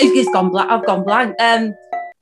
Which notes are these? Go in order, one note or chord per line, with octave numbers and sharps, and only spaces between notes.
F#4
G#5
D5
F5
D#5
F5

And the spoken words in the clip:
It's gone blank. I've gone blank. Um,